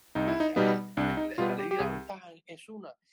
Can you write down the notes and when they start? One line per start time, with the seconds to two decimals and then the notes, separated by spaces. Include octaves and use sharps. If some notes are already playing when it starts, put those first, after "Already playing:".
0.15 C2 D#4
0.28 E4
0.40 D#4
0.56 B2 G3 B3 D#4
0.97 C2 D4
1.17 D#4
1.38 B2 G3 B3 F4
1.59 G4
1.71 G4
1.79 C2 G#4